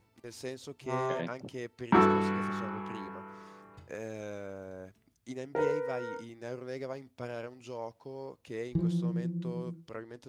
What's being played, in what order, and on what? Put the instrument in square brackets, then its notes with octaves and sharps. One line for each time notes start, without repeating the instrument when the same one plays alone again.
[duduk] C3
[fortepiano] G2 E3 F#4 A4 E6
[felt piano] A#4 B4
[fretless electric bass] E3 F3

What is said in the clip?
nel senso che okay. anche per i discorsi che facevamo prima, eh, in NBA vai, in Eurolega vai a imparare un gioco che in questo momento probabilmente